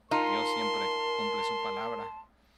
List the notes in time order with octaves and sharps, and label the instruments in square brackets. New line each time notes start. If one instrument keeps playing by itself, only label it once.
[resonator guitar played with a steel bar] D#4 F4 [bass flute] A#4 [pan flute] A5 [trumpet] C6